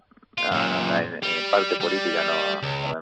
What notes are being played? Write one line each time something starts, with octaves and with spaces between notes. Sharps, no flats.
F4
F#2 A#2
G3
G3
C#2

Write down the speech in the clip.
no, no en, en, parte política no, no me